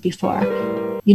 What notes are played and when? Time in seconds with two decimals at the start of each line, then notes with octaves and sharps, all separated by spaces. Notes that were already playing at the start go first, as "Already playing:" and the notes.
0.23 G3 C#5
0.33 C5
0.40 G3 B4
0.50 A#4 C5
0.58 A2
0.77 G3